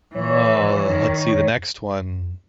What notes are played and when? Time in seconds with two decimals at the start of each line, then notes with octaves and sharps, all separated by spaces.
0.14 E3 C#5
0.88 D#3